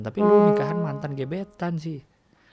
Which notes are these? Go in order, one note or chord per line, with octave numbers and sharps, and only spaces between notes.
G#3